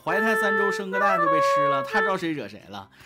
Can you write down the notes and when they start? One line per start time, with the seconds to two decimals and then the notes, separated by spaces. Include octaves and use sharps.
0.09 A4
0.93 B4
1.01 D5
1.09 E5
1.17 D5
1.26 C#5
1.92 A4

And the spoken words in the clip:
怀胎三周生个蛋就被吃了，他招谁惹谁了？